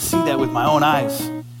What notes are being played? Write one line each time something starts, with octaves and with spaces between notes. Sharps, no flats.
E4
D#4
D#4
C#4
D#4